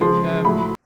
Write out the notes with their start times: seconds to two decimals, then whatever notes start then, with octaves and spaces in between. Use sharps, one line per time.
0.01 C#3 F3 G#3 C6
0.45 A2 F#3 A3 B5